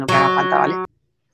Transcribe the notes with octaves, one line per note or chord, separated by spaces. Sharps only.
F#3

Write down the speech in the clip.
lo que haga falta, ¿vale?